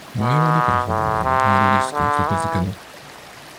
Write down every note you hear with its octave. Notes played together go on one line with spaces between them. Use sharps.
B2
A2
C3
D3
E3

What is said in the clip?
前はだからそのハードディスク外付けの